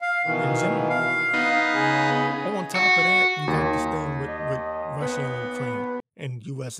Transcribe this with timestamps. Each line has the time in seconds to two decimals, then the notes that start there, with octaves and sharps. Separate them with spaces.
0.01 F5
0.25 B2 D#3 E3
0.89 F5
1.33 B3 D#4
1.74 C#3 G#4
2.75 F#4
3.48 D#2
4.28 D#5
5.02 B3